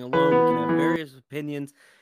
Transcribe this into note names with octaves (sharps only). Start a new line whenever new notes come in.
E3 B4
B3
B3
E3